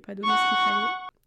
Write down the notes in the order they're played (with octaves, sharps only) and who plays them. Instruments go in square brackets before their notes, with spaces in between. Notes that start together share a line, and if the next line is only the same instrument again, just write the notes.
[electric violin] F#5 C#6